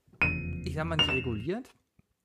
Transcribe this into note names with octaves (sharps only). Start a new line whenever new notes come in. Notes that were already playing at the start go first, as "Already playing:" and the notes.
F1 E2 C#3 F3 D#7
F7
E7